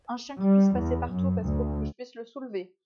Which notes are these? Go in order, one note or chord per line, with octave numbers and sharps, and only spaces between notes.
G3
E2
F#2
D2